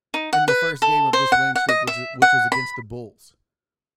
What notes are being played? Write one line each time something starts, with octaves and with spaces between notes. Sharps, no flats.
D#4
F#5
B4
A4
C5
F#5
F#5
D#5
E5
F#5
B5